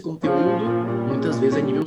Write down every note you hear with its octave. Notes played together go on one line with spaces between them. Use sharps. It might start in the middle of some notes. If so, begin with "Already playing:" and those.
F3 C#4
A#2
A#2
A#2 G3
C#4
G#3
A#2
G3 C#4